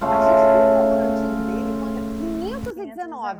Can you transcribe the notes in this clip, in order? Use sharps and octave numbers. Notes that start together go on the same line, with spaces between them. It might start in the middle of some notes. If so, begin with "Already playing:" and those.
C#3 A3 F4